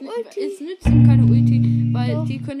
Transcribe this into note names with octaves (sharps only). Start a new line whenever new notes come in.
A#2 D3